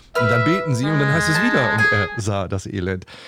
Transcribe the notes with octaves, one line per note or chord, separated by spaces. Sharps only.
B4 E5 F6
G#3
A5
G#4 G#5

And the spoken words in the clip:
Und dann beten sie und dann heißt es wieder und er sah das Elend.